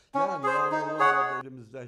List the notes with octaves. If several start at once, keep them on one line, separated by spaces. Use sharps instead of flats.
C#4
G#4 C5
D#4
G#4 C#5 F#5